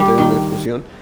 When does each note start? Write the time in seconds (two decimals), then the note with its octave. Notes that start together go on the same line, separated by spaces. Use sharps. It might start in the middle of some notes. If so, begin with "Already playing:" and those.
Already playing: G3 G4
0.18 D#3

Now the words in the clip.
a tener una exposición